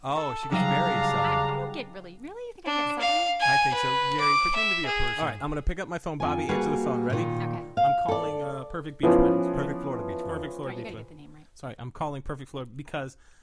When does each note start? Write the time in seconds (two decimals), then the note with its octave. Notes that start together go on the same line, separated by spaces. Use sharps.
0.15 A4
0.51 C#3 F#3 G3 D4 D#4 F5 A#5
2.66 D4
3.01 F5
3.41 G#5
3.73 B4
4.20 D6
4.55 E5
4.86 G#4
6.20 F2 G#5
6.49 G3 A#3 F#4 G#4 B4
7.10 A#2 D#3
7.77 F5
8.08 A4 D5
9.03 E3 F3 B3 C#4 F4